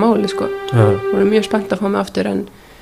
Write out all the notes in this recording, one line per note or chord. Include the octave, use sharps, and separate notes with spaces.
G4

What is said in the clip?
máli sko. Já, voru mjög spennt að fá mig aftur en,